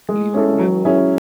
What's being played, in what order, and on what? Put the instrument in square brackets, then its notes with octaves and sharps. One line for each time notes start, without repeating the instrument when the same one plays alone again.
[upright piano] G#3
C#4 E4 A4
F#3
C#4 E4 G#4